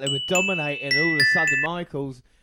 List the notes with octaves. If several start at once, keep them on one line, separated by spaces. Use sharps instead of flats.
F#7
E7
B6
A6
E7